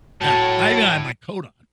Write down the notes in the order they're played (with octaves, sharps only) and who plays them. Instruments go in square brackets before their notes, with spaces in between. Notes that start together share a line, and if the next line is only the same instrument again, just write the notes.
[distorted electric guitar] A2 [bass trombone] F#3 [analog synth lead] A5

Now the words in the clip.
down. I even have my coat on.